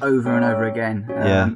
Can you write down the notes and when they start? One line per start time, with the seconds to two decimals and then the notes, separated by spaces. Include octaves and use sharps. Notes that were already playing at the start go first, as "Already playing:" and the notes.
0.25 A3 D4 A4 C#5 G5
1.08 C#4 F#4 C#5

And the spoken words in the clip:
over and over again. Um, Yeah.